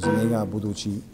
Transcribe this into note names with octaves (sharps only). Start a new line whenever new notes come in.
D3 A#3 B3 E4 B4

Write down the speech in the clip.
za njega budući